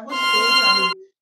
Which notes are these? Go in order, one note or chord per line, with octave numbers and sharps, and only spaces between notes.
C6 F6